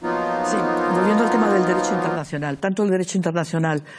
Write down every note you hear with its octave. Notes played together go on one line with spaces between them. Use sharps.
F3 F#3 A#3 B3 D#4 F4